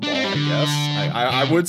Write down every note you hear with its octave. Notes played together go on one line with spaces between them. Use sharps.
D4
C4
G3
D3
C3